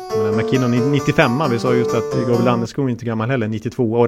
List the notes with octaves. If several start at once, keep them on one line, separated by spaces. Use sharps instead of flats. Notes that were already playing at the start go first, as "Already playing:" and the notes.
Already playing: F#4
A3
A#2
D#4
D3
D4
F#4
G3
D3
D4
C3
F#3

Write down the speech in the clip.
Jag menar, McKinnon 95 vi sa just att Gabriel Landeskog inte gammal heller, 92 och